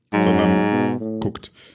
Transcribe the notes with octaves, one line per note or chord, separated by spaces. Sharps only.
G#2 F#3
B2
A2